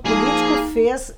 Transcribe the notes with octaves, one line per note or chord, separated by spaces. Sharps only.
F3 A#3 D#4 G#4 G#5